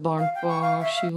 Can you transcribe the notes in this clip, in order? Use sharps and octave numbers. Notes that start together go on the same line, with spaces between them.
F5
G5
C#6
F5
E5
F5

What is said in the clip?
barn på sju